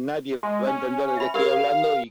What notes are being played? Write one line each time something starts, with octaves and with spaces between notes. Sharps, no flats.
G#3
C#4
E5 B5
G4 A#4 D5 F5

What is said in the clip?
nadie va a entender de qué estoy hablando y